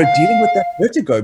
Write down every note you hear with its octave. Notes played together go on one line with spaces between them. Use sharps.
F5